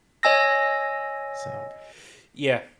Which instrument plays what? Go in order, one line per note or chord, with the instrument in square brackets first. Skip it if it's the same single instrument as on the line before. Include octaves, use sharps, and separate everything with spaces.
[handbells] C#5 D#5 G#5 E6 A#6